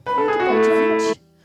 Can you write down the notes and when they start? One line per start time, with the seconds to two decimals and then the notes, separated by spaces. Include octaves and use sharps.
0.06 B4
0.18 A4
0.28 G#4
0.40 F#4
0.49 A3 E4
0.70 E4
0.91 E4